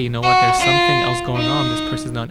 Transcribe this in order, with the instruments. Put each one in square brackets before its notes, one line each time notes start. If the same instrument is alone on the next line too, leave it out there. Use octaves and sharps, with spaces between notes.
[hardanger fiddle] F#4
F4
D#4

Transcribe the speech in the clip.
you know what, there's something else going on. This person's not